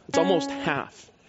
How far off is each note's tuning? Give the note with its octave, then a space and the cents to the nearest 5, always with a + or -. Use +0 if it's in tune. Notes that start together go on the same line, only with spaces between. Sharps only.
C#4 +5